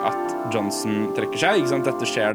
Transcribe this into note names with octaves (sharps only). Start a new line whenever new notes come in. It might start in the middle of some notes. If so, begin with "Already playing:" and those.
Already playing: C3 G3 D4 G4
F4 A4
E3
C3
C3
A3
E4
F3 D4 F4
C3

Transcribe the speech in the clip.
at Johnson trekker seg. Ikke sant? Dette skjer